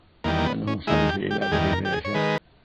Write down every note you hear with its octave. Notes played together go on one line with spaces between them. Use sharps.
E2 D#3 G3 A#3
A#3
B3
C#4
D#2 D#3 G#3 E4
G4
G4
G4
E2 D#3 G3 G#4
A#4
G4
G#4
C#5
D#3 G#3 B4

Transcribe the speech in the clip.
وأنه مصرف في عباده كيف يشاء